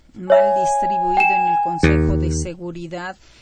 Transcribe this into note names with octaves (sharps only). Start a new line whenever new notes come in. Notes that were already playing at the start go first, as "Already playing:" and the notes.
C#5 E5 G#5
G5 E7
D#2